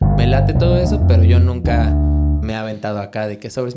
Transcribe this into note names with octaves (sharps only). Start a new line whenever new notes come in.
G1
B1
D2
F2
D2